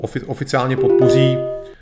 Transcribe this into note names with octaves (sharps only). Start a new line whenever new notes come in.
G4
F4
D#5